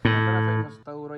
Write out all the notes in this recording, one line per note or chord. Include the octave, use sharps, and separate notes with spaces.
A2